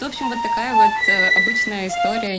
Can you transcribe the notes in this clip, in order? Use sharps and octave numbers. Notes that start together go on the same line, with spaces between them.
A#5
A5
B6
F5